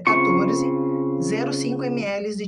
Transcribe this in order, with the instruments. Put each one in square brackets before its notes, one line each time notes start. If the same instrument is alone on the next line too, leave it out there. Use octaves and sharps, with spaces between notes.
[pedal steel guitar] C#3 C4 F4 C#6